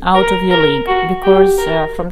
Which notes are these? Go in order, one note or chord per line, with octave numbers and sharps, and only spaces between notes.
A#4
A#4
F#4
G4
A#4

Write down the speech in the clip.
out of your league because uh, from